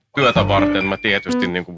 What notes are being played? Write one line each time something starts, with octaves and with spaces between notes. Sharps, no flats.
D#7
G1
D4
D7
C#7
B3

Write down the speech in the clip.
työtä varten mä tietysti niinku